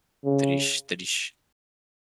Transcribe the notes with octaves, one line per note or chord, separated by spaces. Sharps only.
C#3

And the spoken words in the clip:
triste, triste.